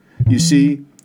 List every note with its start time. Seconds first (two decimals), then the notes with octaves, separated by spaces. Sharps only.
0.20 B2
0.26 A2
0.33 C#4
0.39 E3